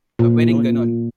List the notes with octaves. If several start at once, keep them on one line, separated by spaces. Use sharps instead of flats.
A#2